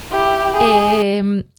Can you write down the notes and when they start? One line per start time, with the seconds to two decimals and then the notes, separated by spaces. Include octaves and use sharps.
0.11 E4 G4
0.55 G#4